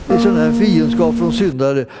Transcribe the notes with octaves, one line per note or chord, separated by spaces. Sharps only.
A#3